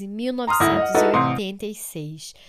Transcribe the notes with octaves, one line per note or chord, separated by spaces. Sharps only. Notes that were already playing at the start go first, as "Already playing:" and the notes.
A#5 C6 D#6 F6
D2 G#2 E4 D#6 A#6
D#5 F#5
D#4 E4 F#4 A4 B4 D#5
A1 C3 C6 D#6